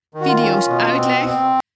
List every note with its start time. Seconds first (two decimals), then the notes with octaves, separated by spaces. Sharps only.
0.14 D#3
0.21 F#4
0.28 F4
0.42 C#4
0.69 B2
0.97 C4
1.25 C4